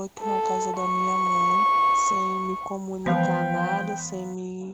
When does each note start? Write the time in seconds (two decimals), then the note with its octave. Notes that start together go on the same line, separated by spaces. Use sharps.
0.21 A4
0.78 C#6
3.06 E3 F3 B3 F5 G5 C6 B6